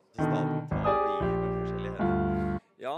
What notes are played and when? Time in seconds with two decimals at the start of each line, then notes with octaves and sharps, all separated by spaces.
0.18 B2 D3 D#3
0.71 G#1
0.84 G4 G#4 D5 G#5 D#6
1.20 A#1 G4
1.99 D2 G2 F4